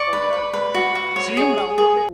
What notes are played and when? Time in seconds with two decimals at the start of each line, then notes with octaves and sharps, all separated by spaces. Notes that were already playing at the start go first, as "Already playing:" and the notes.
Already playing: D5 C#6
0.13 B4
0.33 B4
0.53 B4
0.74 F#4
0.95 F#4
1.16 C#5
1.37 G#4
1.58 G#4
1.78 G#4